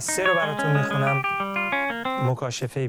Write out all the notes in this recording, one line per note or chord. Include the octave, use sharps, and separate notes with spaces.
D#4
C#5
G#3
C#4
G#3
G#3
G4
G4
G3
F4
C#4
A#3
C4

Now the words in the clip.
سه رو براتون می‌خونم. مکاشفه